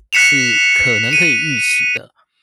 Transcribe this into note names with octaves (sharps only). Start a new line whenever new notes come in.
F#6 B6 C#7 E7 F7
C#7 D#7